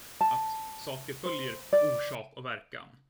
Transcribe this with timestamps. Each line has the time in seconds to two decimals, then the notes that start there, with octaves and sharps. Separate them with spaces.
0.21 A5
1.26 C5
1.73 D5